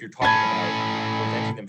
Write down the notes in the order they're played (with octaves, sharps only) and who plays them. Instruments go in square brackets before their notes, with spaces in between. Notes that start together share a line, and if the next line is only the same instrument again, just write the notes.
[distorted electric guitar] A2 C#4 [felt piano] A5 B5 G#6